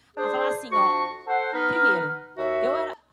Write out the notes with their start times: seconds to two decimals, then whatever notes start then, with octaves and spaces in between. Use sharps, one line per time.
0.17 D4 G#4 C5
0.72 F2 F3 D4 F#4 C#6
1.27 A4 C5 F#5
1.53 B3 D#4 B4 F6
2.38 D#2 F#4 E5